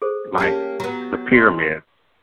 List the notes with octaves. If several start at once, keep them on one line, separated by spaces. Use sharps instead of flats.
G#4 A4 C5
A#3 C#4 G4 A5
F#3 B3 A#5
F#4 D#5 C#6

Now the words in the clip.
like the pyramids,